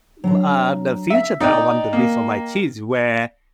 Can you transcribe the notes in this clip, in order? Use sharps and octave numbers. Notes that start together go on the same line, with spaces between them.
F#3 D4 A#5
E5
D#4 D5 D#5 G5 A#5
A#3